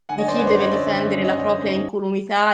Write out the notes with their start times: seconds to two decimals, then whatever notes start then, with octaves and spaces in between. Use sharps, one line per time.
0.09 D3 F#5 G#5
0.18 C#5 D#5
0.28 F#2 C5 D5
0.38 B4 C#5
0.47 F#3 C5 D5
0.60 C#5 D#5
0.67 D3
0.72 D5 E5
0.86 D3
1.05 F#2
1.24 D3 C#5 D#5
1.43 F#2
1.62 G#2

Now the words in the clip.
di chi deve difendere la propria incolumità